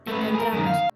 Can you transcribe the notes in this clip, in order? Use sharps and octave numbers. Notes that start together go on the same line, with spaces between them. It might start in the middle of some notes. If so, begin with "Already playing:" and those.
A3 B4
G#4 A#4
F#2 D#3
F5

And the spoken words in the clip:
encontramos.